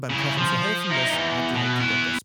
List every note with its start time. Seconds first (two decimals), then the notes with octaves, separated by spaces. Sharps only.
0.10 C#3 E4
0.37 F3
0.91 D#4 E4
1.13 E2
1.55 B2
1.80 B3 E4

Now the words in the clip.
beim Kochen zu helfen. Das hat direkt wieder das